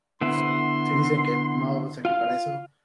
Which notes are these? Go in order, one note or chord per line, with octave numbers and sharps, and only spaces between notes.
D3 B3 E4 C6
F4 F5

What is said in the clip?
pues, se dicen que no, o sea, que para eso,